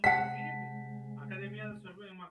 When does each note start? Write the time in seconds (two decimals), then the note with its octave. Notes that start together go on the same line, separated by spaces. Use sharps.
0.04 C3 G#3 F#5 A5 B6